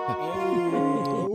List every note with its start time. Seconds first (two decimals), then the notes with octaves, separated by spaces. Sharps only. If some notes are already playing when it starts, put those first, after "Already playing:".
Already playing: F#4 A#4 D#5 A#5 C#6
0.30 F4
0.71 C#4 G#4 C5 F5 C6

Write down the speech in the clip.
That. Oh,